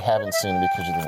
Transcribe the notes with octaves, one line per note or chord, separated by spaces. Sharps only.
C#5
D#5
E5
G5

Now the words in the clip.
haven't seen it because you think,